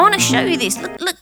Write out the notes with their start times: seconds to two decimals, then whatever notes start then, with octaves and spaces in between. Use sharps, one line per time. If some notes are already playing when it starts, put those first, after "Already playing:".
Already playing: F3 A#3 F4
0.18 A#2
0.29 C3
0.76 A#3 G#4 D#5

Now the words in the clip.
want to show you this. Look, look,